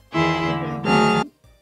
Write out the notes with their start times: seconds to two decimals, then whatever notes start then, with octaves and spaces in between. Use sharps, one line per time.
0.12 E2 D#3 E4 G#4 C6
0.45 D3
0.85 D2 D#3 F#3 G#4 A5 F6